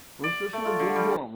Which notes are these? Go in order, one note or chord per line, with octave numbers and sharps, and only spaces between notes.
D5
A3
F4
D3
G3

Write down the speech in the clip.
он совершенно другом.